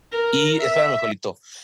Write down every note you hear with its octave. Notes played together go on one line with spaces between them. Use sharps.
A#4
E5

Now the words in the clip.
Y espérame, Jolito.